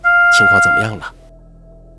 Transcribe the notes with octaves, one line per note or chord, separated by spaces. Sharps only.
F5